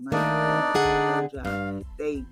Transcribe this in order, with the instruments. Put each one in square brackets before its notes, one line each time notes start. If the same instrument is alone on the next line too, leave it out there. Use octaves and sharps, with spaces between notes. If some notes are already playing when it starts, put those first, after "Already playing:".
[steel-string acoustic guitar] D#3 A3 A#3 [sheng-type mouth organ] D4 D#4 D5
[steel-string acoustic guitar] D3 G#4 F#5
[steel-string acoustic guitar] G2 [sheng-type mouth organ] F5